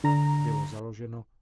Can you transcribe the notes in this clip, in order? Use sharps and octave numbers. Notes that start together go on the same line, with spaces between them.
D3 A#5